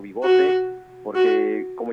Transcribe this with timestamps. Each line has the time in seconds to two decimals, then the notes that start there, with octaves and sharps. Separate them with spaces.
0.23 F#4
1.15 F#4